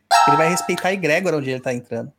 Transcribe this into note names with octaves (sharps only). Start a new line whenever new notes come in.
F5 G5 G#5 A#5 E6